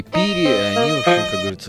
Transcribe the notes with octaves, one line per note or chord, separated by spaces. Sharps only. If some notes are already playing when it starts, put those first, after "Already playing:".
D#4 D#5
C4
A#3
F3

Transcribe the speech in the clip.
Пири, и они, в общем, как говорится,